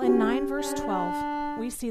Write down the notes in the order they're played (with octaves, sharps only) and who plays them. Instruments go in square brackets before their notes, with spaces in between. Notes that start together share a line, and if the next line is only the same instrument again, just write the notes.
[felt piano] F#4
[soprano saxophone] C#4 [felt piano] G4
[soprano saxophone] D4
C#4
D4
D4